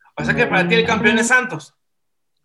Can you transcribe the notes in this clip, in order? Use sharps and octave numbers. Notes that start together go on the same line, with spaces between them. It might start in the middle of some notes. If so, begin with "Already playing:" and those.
D#2
C#3
F3
F#1
A#3